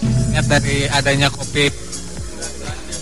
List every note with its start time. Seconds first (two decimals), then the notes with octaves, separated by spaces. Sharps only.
0.02 G#1 B2 A3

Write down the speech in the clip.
Lihat dari adanya kopi